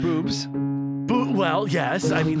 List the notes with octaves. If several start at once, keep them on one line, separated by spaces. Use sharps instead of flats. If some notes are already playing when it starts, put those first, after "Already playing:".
Already playing: C3
C#3
C#3
C#3
C3 D#3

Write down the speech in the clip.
Boobs. bo- well, yes, I mean